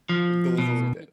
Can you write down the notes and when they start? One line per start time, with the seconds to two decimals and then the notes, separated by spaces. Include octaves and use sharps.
0.09 F3
0.58 B2